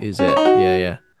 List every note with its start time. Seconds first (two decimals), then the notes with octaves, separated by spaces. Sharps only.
0.19 C#4
0.28 C#5
0.37 D#4
0.45 F#4